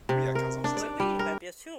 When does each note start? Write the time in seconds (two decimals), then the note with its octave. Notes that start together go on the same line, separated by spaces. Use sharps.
0.09 C3
0.35 A#4
0.64 D4
0.77 D5
1.00 G3
1.19 A#4